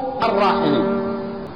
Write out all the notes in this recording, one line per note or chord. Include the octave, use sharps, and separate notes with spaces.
G3 A#3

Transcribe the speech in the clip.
الراحمين.